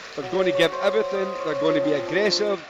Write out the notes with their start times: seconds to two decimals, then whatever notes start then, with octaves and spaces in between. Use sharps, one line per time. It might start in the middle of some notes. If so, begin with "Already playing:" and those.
0.22 F#3
0.54 C#5
0.72 C5
1.15 D#5
1.40 C#5
1.69 F3
1.83 C4
2.08 D4